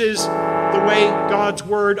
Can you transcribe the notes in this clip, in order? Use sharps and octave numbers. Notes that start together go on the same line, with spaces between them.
F#2 E3 G3 C#4 G#4 A4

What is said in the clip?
is the way God's word